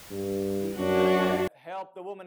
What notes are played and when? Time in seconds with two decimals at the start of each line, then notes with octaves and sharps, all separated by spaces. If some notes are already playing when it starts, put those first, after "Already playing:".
0.11 G2
0.77 F#2 D4 F#4